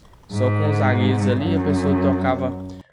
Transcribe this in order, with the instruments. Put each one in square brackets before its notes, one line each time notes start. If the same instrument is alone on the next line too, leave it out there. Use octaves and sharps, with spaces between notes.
[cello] G#2
F#2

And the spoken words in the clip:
Só com os zagueiros ali, a pessoa tocava,